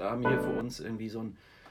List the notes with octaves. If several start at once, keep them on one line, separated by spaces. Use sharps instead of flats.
B2 F#3 A3 D4 B4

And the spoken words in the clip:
Haben hier für uns irgendwie so ein